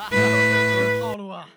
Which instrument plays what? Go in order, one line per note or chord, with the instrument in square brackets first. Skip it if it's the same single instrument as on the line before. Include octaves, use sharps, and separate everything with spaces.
[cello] A2 B4